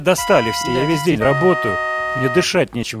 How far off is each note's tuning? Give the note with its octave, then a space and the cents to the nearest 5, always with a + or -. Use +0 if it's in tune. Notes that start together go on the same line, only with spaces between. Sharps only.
F5 +0 B5 +0
F#4 +0 D#5 +10 A#5 -35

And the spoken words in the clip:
достали все. Да, я весь день работаю. Мне дышать нечем